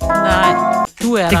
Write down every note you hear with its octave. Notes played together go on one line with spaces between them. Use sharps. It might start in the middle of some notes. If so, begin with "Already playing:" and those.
Already playing: C3 E3 G#3
E4
A2 F#3 F4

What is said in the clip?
Nej, du er Det der.